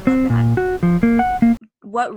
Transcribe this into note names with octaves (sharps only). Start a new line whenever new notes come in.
C4
A#2
F#4
F3
A#3
F#5
A#3